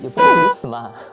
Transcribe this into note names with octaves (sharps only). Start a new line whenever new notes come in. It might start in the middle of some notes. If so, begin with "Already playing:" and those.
B4